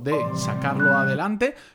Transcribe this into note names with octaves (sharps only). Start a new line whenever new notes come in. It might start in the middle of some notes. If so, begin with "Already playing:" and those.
A2 C3 E3 F3 G3 D5 C6
F#6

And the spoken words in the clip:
de sacarlo adelante,